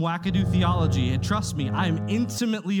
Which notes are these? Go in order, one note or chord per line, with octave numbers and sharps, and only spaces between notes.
A#1 F#2
G#2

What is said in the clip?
wackadoo theology. And trust me, I am intimately